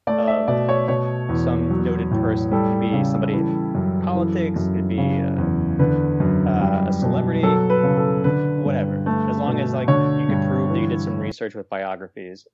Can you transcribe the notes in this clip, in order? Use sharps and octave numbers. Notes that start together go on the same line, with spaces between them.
A3 D5
E5
B2 D5
C#5
B2 C#5
E2
F#3
A2
G3 A4
C#3
E3
F#2
E3
F#2
C#3
E2
D3 B4
F#2
G3
B2
F#3 A4
B4
C#3
A4
D3 B4
G2
A3
B2
D3 C#5
G2
E3